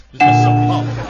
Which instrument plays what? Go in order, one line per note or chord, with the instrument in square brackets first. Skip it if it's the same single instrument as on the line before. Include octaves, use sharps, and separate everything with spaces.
[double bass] A#2 D3 [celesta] D4 F#5 E7